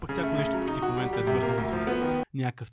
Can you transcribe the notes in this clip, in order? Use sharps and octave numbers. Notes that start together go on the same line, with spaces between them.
C#3
A3
C#3
F#3
D#4
F#4
G3
G3
C3
A#3
D2
F3
B3
D#3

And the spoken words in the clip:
пък всяко нещо почти в момента е свързано с някакъв